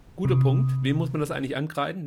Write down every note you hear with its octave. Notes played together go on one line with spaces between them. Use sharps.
C3